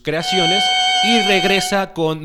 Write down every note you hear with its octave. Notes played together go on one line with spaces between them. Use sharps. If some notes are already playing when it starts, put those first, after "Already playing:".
F#5 G6